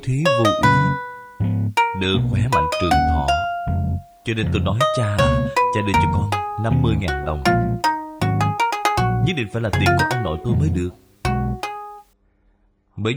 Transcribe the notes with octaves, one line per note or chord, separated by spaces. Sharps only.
C#5
D#5
F2 C#3 F#3 C#4 B4
G#2 F3 B3
A#4
B1 B2 A#3
B4
D#5
D#2 D#3 A#3 C#4 F#5
F5
F#1 F2 C#3 G#3
F2 C#3 F3
D#5
C#2 B2 A#3 C#5
B4
F#1 F2 D#3 A#3 A#4
G#4
D#2 D#3 A#3 C#4
F#4
B1 A#2 F3 G#3 F4
D#4
G#2 D#3 F#3 C#4 F#4
G#4
A#4
G#4
G#4
A#1 A#2 F#3 F#4
F#2 C#3 F3 B3 G#4
F4
D#4
F#4
F2 D#3 G#3
B1 B2 G#3 F#4
G#4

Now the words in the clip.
thí vô úy, đưa khỏe mạnh trường thọ. Cho nên tôi nói, cha à Cha đưa cho con 50.000 đồng Nhất định phải là tiền của ông nội tôi mới được. Bởi